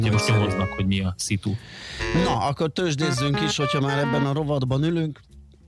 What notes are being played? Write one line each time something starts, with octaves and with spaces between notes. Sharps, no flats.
F#2 F#3 G#3 D#5 D6
C#5
E1 A2 F4
F#3 B3 B4
F3
D5
G#3
D5
A4
A#3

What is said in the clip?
Most nyomoznak, hogy mi a szitu. Na, akkor tőzsdézzünk is, hogyha már ebben a rovatban ülünk.